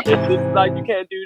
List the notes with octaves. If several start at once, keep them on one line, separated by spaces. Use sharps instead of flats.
G#2 C3 E3